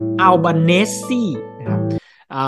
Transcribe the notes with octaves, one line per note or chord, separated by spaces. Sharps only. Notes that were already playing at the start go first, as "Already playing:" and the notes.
Already playing: A2 G3 E4
B3
A4
D5
A4
A2 E3 G3 G4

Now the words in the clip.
อัลบาเนซีนะครับ